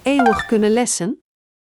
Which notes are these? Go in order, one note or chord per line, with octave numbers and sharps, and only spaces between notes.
F5
G5
D6
A6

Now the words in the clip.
eeuwig kunnen lessen?